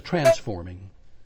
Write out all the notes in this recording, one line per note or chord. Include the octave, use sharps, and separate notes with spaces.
E5